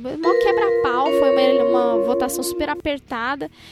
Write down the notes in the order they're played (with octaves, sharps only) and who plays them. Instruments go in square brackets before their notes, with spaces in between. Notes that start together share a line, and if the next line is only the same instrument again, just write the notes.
[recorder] F4 [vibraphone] A#4 B4
[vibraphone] C#4 A#4 C#5